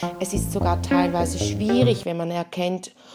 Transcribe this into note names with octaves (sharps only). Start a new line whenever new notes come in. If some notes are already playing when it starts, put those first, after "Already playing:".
F3
A1
F2
C#4
E2
G#2
G3
B2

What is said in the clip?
Es ist sogar teilweise schwierig, wenn man erkennt,